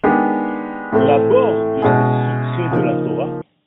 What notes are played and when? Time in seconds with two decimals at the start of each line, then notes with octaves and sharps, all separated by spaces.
0.04 D#3 G#3 B3 D4 G4
0.92 A2 E3 A3 C4
1.82 B2 G#3 C#4 E4 G#4
2.71 C#3 F3 A#3 D#4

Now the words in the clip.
l'abord de ces secrets de la Torah,